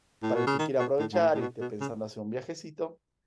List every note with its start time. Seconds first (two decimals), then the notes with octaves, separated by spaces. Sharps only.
0.23 A2
0.35 B2
0.47 C#3
0.59 D#3
0.79 B2
0.99 A2
1.13 G#2
1.20 A2
1.34 A2
1.41 B2
1.61 B2
1.80 C#3